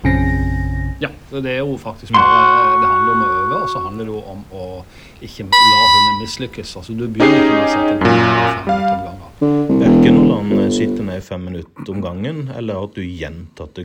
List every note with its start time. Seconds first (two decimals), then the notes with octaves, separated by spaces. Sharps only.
0.04 A#1 F#2 C#3 C4 A#6
2.14 F#4 C6
5.53 B5
7.20 C#4 D#4 G4 G#4 D#5 C7
8.01 F#2 A#2
8.67 G3 F5
9.41 D3
9.69 C2
9.85 E1
10.50 G1